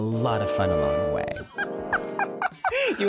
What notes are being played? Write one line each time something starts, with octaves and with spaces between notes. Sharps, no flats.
D2 B2 D#4 A4 D5
C3 D#3 F3 G3 G#3 A#3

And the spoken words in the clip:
lot of fun along the way. You